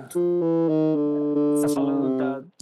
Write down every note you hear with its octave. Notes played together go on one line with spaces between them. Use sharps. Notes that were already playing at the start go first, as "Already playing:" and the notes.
F3
E3
D#3
D3
D3
C#3
C3